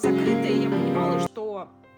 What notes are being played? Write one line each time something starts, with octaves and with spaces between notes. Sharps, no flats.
C#3 F#3 G#3
G#3 A#3
C#3 F#3 G#3
F3 G3
F3